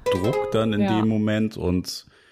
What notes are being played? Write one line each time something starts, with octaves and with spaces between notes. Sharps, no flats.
B4
G4
C4
G#4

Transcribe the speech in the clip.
Druck dann in Ja. dem Moment und